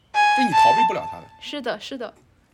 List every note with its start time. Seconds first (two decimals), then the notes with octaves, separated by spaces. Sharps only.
0.15 G#5
0.53 A5